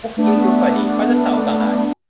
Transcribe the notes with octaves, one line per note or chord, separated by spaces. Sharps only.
A3 B3 D4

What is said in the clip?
Por que, que eu falhei? Faz essa autoanálise.